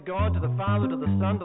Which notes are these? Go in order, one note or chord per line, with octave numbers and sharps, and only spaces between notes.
F2
B2
G#2
C4
G2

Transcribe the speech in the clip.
God, to the Father, to the Son, to